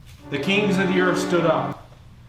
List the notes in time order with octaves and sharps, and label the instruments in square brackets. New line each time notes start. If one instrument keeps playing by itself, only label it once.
[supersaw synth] C#3 F#3 D4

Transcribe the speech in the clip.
The kings of the earth stood up,